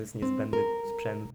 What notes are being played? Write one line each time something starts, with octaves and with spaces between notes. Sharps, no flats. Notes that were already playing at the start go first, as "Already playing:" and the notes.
C4
A#4